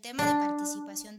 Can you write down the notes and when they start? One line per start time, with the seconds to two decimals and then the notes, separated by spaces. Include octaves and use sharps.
0.19 D4